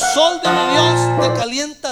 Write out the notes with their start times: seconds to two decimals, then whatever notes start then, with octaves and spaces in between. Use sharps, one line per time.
0.01 F5 F#5
0.45 F3 D#5 F#5 A5
0.75 A#2 A5
1.17 E4 C5 D5